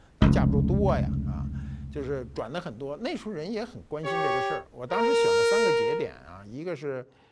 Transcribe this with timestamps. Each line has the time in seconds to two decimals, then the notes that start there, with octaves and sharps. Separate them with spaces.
0.22 F1 C#2
4.05 G4 C#5
4.92 A#4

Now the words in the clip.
那架不住多呀啊。就是转的很多，那时候人也很关心这个事儿。我当时选了三个节点啊，一个是